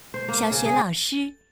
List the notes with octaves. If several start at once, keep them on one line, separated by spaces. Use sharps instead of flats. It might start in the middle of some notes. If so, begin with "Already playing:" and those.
C5
A#3
C#3
G#4